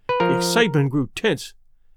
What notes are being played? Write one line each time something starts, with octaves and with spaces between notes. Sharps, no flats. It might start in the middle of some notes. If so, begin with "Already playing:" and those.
B4
F3 A#4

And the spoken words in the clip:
the excitement grew tense.